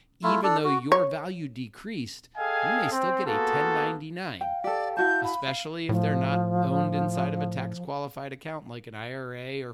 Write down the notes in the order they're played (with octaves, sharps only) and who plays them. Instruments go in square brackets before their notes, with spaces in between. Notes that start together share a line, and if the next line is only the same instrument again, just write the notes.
[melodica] A3 E4 F4
D4 A4 D5
F#4
[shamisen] C#5
[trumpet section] G#4 A4 D#5 F5 G5 G#5
C4
A#3 B3 F4 F#4 G#4 A4
[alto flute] F5 [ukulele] G5
[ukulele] G4 A4 [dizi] D5
[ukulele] E4 F#4 A5 [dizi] G6
[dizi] B5
[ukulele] F5
[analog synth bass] A2 [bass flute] F3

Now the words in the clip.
even though your value decreased, you may still get a 1099, especially if they're not owned inside of a tax qualified account like an IRA or